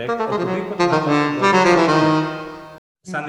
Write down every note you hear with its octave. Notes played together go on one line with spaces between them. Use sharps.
A#3
A3
G#3
F3
F#3
F3
D#3
D3
G3
F#3
F3
E3
D#3